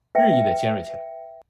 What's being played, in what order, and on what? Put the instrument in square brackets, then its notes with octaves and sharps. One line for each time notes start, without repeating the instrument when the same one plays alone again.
[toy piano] B4 E5 G5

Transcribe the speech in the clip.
日益的尖锐起来。